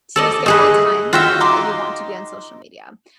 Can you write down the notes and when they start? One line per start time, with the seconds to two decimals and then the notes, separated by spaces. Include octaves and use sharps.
0.16 A4 D5 D#5
0.46 A3 G#4 B4 D#5
1.13 F4 F#4 E5 F#5 G5
1.40 D#4 C6 D6